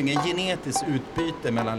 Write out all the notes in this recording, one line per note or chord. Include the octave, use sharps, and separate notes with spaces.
F3 F#4
G5
B4
F#3 G3